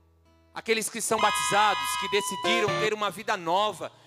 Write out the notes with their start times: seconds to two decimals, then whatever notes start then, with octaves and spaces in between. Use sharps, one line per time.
1.19 B5 C6 D#6 G#6
2.44 F4 C5
2.68 D#3 F4 D5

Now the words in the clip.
Aqueles que são batizados, que decidiram ter uma vida nova,